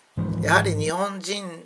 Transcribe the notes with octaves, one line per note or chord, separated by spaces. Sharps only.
G#2 E3 F3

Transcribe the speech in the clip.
やはり日本人